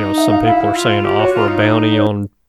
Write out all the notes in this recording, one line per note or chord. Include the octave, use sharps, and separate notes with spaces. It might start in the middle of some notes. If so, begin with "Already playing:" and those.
Already playing: D#4
E5
F5
E4 F5
F5
F4
G4
F#4 C#5
F4
D#4
C#5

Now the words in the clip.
know, some people are saying offer a bounty on